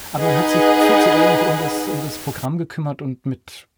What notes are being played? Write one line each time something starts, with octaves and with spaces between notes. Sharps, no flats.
D#4 G#4 B4 D#5 F#5